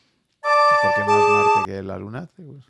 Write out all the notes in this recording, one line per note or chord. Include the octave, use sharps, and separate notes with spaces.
D5 A5 D6
G#4 A5 D6